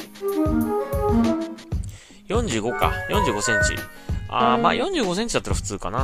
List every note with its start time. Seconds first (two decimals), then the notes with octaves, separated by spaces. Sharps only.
0.20 G4
0.34 D#4
0.50 A#3
0.64 G#4
0.79 C#5
0.97 G#4
1.10 A#3
1.23 E4
2.67 G4 A4 F#5 F#6
2.84 C#5
3.12 B4 C#5 A#5 B5
3.25 C5
3.44 D#5 F#6
4.40 A#3